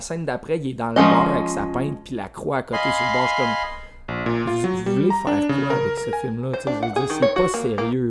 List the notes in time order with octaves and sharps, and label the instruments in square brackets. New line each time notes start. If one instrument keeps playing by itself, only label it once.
[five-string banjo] F3 G#3 C#4 D#5
[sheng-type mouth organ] D#5 F5 G#5 B5 C6
[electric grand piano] A#1
A#2
F4
F#3
G3
A#5
D4
C#3
A#4
A#4
G#5
[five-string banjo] C5
D4
F#5
G#4
D#3
C#5
F#4
A#3
A#3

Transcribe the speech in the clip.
scène d'après, il est dans le bar avec sa pinte, puis la croix à côté sur le bar. Je suis comme. Vous, voulez faire quoi avec ce film-là? Je veux dire, c'est pas sérieux.